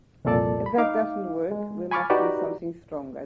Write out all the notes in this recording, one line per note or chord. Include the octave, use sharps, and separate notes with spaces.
C2 F2 A#2 A4 D5 A5
B5
D#4 F5 D6
G#3
G#5 B5 C#6 D6 F6 A6
D#4 F#4 G4 B4 D5 A#5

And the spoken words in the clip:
If that doesn't work, we must use something stronger.